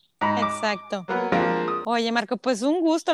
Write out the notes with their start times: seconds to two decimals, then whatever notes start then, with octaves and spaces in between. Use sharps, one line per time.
0.21 G#2 A#5 B5
0.42 D6
1.08 F#3 A#3 B3
1.32 F3 G#3 A#3 C4 D4 F4
1.68 D#6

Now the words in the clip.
Exacto. Oye, Marco, pues un gusto.